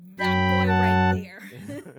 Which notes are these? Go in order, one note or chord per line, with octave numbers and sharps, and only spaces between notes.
F#2 F#3 G5 B5
F#5 A5